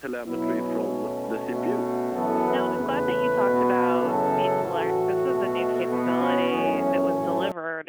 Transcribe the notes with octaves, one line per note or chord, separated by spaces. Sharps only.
B2 F#3 B3 E4
C#4
B2 A3
B2 A3
F#2 E3 B3 A4
B4
E2 C#3 E3 A3 B4
B2 B3
F#2 C#3 E3 A4
A2 E3 A3 F#4
B2 A3
B2 B3
C#4
F#2 E3 A3 C#4
A2 F#3 A3 C#4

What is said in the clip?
telemetry from the CPU. Now, I'm glad that you talked about Speed Select. This was a new capability that was delivered,